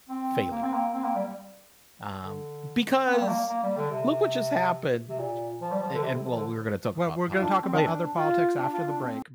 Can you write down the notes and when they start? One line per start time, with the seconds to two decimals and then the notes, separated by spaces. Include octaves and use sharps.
0.09 C4
0.51 A#3
0.62 C4
0.73 A#3
0.94 C4
1.04 A#3
1.15 G3
2.21 D3
3.06 C4
3.13 A#3
3.21 G3
3.28 A#3
3.49 A#3
3.63 G3
3.77 D3
3.91 C3
5.09 C3
5.19 A#2
5.62 F3
5.72 G3
5.82 F3
5.94 D3
6.04 C3
6.25 F3
6.36 D3
7.31 F4
7.42 D4
7.63 C4
7.74 D4
8.17 F4
8.59 D4
8.73 F4
8.87 D4
9.01 C4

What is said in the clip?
failure. Um, because look what just happened. And well, we were going to talk. Well, about we're going to talk about later. other politics after the break,